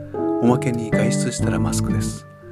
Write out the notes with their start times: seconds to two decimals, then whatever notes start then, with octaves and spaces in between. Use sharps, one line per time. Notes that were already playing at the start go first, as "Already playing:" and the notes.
0.14 E4 G#4
0.92 D3 G3 D5 A6 B6
1.39 G#1 A2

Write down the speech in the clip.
おまけに外出したらマスクです。